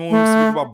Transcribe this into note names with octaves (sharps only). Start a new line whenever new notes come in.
A3